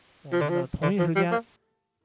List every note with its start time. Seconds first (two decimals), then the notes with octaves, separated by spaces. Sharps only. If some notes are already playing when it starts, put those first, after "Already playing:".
0.32 F3
0.41 D3
0.49 F3
0.82 D3
0.99 F3
1.16 G3
1.32 A#3